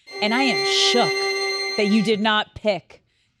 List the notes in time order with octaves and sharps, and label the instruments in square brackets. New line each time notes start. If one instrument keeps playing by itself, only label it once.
[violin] G4 C7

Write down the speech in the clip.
and I am shook that you did not pick